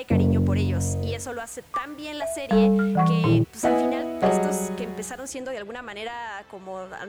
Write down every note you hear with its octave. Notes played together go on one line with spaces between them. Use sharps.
F#1
D6
E5
G3 A4
F6
E3 F#5 C#6
A#2 D#3 E4
B3 E4 D#5 E5 F#5 G#5
F#3 G3 G#4 C#5 D#5 F#5